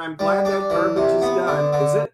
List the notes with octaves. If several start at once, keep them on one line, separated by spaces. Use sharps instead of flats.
G3
D4
E3
C3
B3
D3
D3